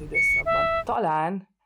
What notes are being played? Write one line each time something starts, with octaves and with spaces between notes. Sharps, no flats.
C#7
E5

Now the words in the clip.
időszakban. Talán